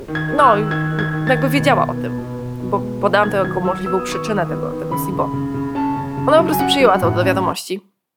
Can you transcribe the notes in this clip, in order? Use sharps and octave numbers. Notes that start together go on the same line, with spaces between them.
D#3
G#6
D#3
E6
F#6
D#3
D#3 G#6
D#3
G#6
D#3
A6
D#3
B2
B2
B3
B2
B2
B2
G#3
B2
D#3 G#6
F#3 G#6
F#3 E6
B3 E6
D#6
D#3 C#6
D#3 D#6
B3
D#3
C#3 B5
C#3
C#3
C#3
C#4 A5
C#3
C#3
F#3
G#5
C#4 F#5
F#3
A2
C#4